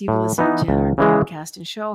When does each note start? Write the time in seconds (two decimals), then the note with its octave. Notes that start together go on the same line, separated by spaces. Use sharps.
0.08 A2
0.38 E3 B3 D#4
0.68 C#2
0.98 C#3 E3 G#3